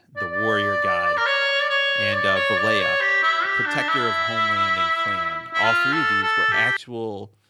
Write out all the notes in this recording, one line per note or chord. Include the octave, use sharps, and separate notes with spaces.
D5
D5
A#4
C#5
D5
C#5
D5
C#5
D5
C#5
G4
E4
G4
D4
E4
E4
F4
A4
A4
G4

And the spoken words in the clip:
the warrior god and uh, Valaya, protector of homeland and clan. All three of these were actual,